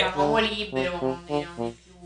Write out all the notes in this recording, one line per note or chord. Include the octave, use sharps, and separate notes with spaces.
D3
C3
C3
D3
A#2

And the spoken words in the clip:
Era un uomo libero, non devi, non devi più...